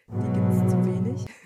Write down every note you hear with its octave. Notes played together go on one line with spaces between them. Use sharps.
G#2 B2 F#3